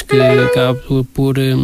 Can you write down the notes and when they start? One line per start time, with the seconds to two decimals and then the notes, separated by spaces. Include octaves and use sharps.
0.11 G#4
0.20 E5
0.29 G#4
0.38 B4